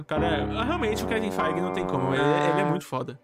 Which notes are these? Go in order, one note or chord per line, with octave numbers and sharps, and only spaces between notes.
C#2 G#2 F#5
F#2
F#5 C6 D6
D3 F6 G6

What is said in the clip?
O cara, é- realmente, o Kevin Feige não tem como. Ele, ele é muito foda.